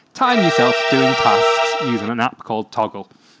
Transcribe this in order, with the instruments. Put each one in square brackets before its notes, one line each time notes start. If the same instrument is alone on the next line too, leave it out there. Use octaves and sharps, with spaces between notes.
[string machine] A#4 E5 G5 A#5 D6 E6